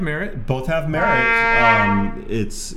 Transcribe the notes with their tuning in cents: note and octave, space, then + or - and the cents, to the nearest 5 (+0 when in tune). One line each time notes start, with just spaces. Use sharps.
A#3 -25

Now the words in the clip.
merit. both have merit. Um, it's